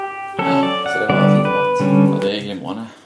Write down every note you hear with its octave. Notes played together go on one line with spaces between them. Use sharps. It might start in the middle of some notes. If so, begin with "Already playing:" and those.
Already playing: G4
F#3 C#4 A4
D5
F#5
D3 G3 B3 D5
B4
D3 G3 C#4